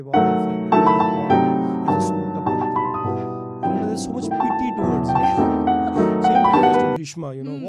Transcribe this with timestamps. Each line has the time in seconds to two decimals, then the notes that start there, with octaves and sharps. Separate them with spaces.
0.14 D#3 F#3 A3 F#5
0.72 D#3 F#3 A3 E4 A5
0.86 B5
1.00 A5
1.29 C3 F#3 A3 C4 D#4 G5
1.87 G2 D#3 F#3 A5
2.46 B2 G3 D#4 A5
2.61 A5
2.76 B5
2.84 C6
2.94 D#6
3.04 B2 G3 B3 E4
3.63 G2 D#3 F#3 C4 E4 G5
4.21 D#3 A3 E4
4.31 G5
4.40 A5
4.50 A5
4.79 E2 B2 F#3 B3 E4
5.08 G5
5.15 A5
5.23 G5
5.37 E2 D#3 A3 C4 D#4
5.67 F#5
5.95 D#3 F#3 A3 D#4
6.24 F#5
6.35 G5
6.44 B5
6.53 D#3 G3 B3 A5
6.63 F#5
6.74 B4